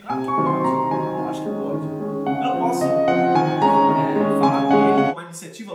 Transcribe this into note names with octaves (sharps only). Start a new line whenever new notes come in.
C3 G#5
C#6
D#3 F#3 C4
C6
C3 A#5
D#3 F#3 C4 G#5
D#3
G#3 C#4
D#3
G#3 C#4
C#3 F#5
F3 C4
C#3 D#5
F3 C4 F#5
D#3 G#5
G#3 C#4 A#5
D#3
G#3 C#4
C#3 G#5
G#3 C#4 F#5
C#3 F#5